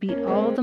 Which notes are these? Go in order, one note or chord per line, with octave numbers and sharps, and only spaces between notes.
A#3 C#4
G#3 C4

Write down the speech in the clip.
be all the